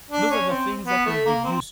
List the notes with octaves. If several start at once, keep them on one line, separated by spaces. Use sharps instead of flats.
D4
C#4
C4
B3
A3
A#3
C4